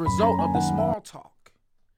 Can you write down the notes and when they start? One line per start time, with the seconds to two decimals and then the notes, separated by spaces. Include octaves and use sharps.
0.06 F#2 B5
0.23 C#4 A#5
0.38 A#3 G#5
0.55 D#3 F#5
0.78 E5